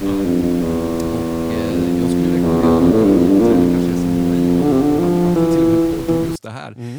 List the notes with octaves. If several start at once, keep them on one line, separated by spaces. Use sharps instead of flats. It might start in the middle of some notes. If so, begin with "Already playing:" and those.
Already playing: G2
F2
F2
E2
F2
E2
E2
F2
A2
G2
F2
G2
A#2
F2
D3
C3
D3
F3
E3
E3